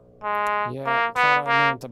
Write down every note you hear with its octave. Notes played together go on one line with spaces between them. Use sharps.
G#3
A#3
B3
A#3